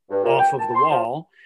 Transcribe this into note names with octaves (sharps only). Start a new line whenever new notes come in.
G2
A#2
G5
A5
C6
F3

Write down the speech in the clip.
off of the wall